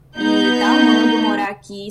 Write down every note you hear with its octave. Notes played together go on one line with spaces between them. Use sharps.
B3 D#4 G6